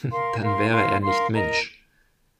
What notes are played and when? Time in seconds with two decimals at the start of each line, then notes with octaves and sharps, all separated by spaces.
0.11 A#4 F5 C6
0.41 A#4 F5 C6
0.72 A#4 F5 C6
1.03 A#4 F5 C6
1.34 A#4 D#5 A#5